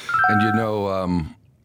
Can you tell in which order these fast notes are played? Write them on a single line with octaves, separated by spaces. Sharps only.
F6 E6 G6 F#5